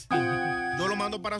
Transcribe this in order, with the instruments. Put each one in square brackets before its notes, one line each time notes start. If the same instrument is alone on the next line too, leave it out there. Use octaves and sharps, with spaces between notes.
[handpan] C4 F4 [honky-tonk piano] F#5 G5 D#6 [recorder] G#6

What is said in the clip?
Sí. Yo lo mando para